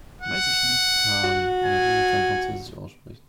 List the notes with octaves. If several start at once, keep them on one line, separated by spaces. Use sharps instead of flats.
F#5
F#4
G#5